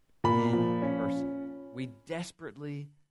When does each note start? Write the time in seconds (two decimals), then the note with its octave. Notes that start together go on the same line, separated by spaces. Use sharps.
0.24 A#2 B5
0.53 F3
0.82 C#4